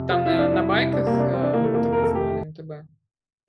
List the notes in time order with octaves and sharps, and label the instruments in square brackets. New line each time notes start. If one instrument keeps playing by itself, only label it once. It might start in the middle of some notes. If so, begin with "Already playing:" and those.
Already playing: [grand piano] F2 C3
[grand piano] F2 [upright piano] F4
[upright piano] E4
[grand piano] F2
[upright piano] D4
[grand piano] G3 [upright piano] E4
[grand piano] C3
[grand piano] G3 [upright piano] D4
[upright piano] A#3
[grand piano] C3
[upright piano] D4
[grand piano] C3 [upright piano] C4
[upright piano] D4
[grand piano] E3 [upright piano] A#3
[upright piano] A3
[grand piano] F2 [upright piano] A#3
[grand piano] F2 [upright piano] A#4
[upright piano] A4
[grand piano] A3 [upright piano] G4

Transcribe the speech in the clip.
там на, на байках, э, так называли МТБ.